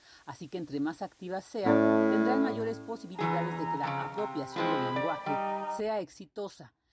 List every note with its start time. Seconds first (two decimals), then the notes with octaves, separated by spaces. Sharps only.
1.66 A2 C#4 D5
3.19 E2 E3 G#4 A#5
3.83 F2 A2 C#3
4.18 C3
4.56 F3 G#3 C4 B5
4.96 D5
5.26 G3 D#4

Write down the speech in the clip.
Así que entre más activa sea, tendrán mayores posibilidades de que la apropiación del lenguaje sea exitosa